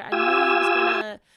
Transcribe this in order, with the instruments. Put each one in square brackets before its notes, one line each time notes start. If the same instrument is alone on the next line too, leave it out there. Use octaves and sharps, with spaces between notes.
[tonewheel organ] F4 G4 G#5 E6